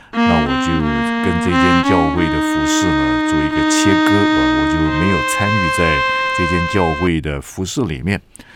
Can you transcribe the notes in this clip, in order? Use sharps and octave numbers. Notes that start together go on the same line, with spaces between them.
A#3
C4
A#3
C4
C#4
D#4
D#4
C5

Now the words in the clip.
那我就跟这间教会的服饰呢做一个切割啊，我就没有参与在这间教会的服饰里面。